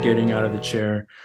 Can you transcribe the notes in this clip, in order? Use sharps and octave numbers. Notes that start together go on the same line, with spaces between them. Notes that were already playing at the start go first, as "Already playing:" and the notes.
Already playing: B2 F#3 A4
E2